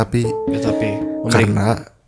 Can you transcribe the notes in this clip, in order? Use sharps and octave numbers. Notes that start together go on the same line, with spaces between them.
A4
C#4
D#4
D#4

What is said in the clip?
api Kereta api. Memberi karena